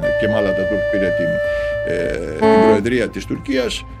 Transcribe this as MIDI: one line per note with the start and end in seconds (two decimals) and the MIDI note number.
0.02 2.11 74
2.42 2.74 57
2.42 2.73 61